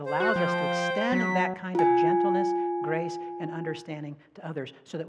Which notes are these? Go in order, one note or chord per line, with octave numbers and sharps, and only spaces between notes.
C5
F#4 F#6
F3 G5
F#3 B6
F4 G#5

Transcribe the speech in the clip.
allows us to extend that kind of gentleness, grace, and understanding to others so that